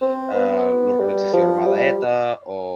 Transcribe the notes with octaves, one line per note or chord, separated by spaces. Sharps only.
C4
B3
G3
F3
G3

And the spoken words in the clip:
eh, l'organització armada ETA, o,